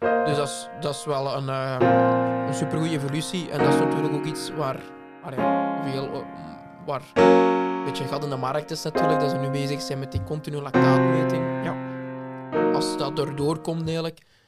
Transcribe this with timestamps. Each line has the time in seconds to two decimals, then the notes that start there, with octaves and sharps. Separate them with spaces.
0.02 A#3 F4 C5 D#5
1.80 A#2 F3 C4 F4
3.59 C#3 F#3 A#3 D#4 F#4
5.37 F3 G#3 C#4 F4
7.16 F#3 A#3 C#4
8.95 C4 F4 G#4 D#5
10.74 C3 F3 C4 F#4
12.52 F#3 A#3 D#4